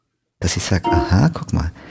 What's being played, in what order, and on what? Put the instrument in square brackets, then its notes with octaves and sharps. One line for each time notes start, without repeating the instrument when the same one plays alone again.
[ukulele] D4 A#5 [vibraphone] E4 F4 F5